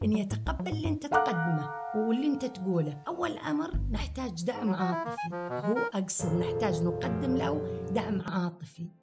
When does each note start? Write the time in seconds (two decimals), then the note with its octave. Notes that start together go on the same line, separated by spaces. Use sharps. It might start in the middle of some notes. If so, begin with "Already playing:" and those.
0.01 G2
0.14 G3
0.31 A2
0.46 C2
0.59 F#3
0.72 A2
0.85 G2
1.11 A4 F5 F#5 A#5 D6 F#6
3.73 G1
3.99 D2
4.52 G#2
4.66 F#3
4.79 F#4
4.91 E4
5.05 A#3
5.18 G#5
5.31 F3
5.49 B2
5.62 G#3
5.76 A#4
6.19 D#1 G#1 F2 A#2 A4 C5
7.01 F#2 B2 F3 F4 G4 A4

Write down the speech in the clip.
أن يتقبل اللي أنت تقدمه واللي أنت تقوله. أول أمر نحتاج دعم عاطفي. هو أقصد نحتاج نقدم له دعم عاطفي.